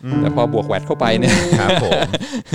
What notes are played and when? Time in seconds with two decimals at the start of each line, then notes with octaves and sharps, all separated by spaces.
0.11 D3
1.03 F#3
1.16 F3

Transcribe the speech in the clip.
แต่พอบวกแวดเข้าไปเนี่ยครับผม